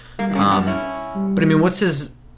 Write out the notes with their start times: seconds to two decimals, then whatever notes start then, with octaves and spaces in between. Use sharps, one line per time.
0.19 G3 A#3
0.35 A#3 C#4
0.51 B3 D4
0.67 C#4 E4
1.15 G3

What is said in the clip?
Mm-hmm. Um, but I mean, what's his?